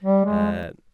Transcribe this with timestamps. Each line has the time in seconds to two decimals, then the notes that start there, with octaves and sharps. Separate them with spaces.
0.03 G3
0.25 G#3